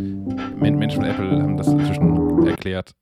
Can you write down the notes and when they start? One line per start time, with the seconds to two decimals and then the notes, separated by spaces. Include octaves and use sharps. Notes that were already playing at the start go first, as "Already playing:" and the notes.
Already playing: G2
0.26 C4
0.61 D3
0.96 C4
1.31 D3
1.67 D3
2.01 E2
2.38 E3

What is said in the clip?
Menschen von Apple haben das inzwischen erklärt,